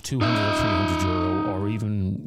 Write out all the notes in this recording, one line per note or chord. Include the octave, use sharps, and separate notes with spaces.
D#4 D#5 E5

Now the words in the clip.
200 or 300 euro or even,